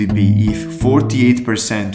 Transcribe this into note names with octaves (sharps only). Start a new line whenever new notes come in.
G#2
E3
A2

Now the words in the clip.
it be if 48%